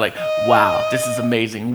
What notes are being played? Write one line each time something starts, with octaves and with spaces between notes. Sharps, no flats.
D#5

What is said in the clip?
Like, wow, this is amazing.